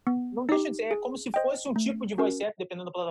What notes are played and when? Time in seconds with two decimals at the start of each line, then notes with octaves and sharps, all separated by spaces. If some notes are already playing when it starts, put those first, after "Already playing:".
0.07 B3
0.49 D#4 G4
0.91 G#4
1.34 C5 D#5 G5
1.76 A3
2.18 C#4 F#4 A#4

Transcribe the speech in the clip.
não deixa de ser, é como se fosse um tipo de voice app, dependendo